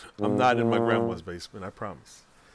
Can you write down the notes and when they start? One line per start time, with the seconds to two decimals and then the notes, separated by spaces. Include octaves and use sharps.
0.20 G#2
0.50 A#2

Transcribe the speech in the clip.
I'm not in my grandma's basement. I promise.